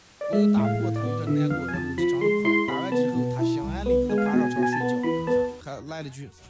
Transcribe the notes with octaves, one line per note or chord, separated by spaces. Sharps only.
D5
G#3 E5
A2 E5
F5
A2
D5
B3
D3 E5
F2 F5
G#5
F2 A5
F3 B5
G#3 C6
E4 C6
C3 B5
B3 A5
B2
E4
C2
B3
G#3 G#5
F5
G#5
B2
G#5
B2
G#5
A5
B3
E3 B5
B3 A5